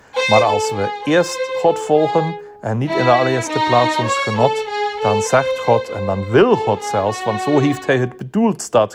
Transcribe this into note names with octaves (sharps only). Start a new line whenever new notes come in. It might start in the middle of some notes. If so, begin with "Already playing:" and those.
C5
A4
G#4
C5
A4
G#4
E4
D#4
C#5
A4
G#4
A4
C5
C5
A4
G#4
F#4